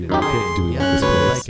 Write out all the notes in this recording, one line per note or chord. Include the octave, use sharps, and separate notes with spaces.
F#2 D#4 G4
G#4 C6
C#4 F#6
D2 B4 C#5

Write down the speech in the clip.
we it like it? Do we yeah, like this do place? we like